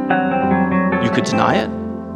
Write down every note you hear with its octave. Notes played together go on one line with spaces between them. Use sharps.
F#3 F#5
C4
F#3
F#3
F#3 A4
A3
C4